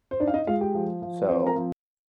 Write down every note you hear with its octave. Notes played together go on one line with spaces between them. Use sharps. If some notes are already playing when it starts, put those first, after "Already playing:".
C5
D4 D#4 D5
F5
D#4 D#5
G#3 F4 F5
G4 G5
F3
F3
C4 C5
A#4 A#5
F3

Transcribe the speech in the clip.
so